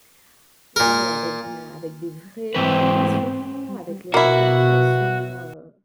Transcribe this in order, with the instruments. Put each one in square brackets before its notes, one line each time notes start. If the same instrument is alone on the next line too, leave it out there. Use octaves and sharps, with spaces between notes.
[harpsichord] A#2 A#4
[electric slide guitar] G#2 E3 B4 [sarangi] C4
[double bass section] B2 [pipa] A#3 E4 [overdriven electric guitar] F#4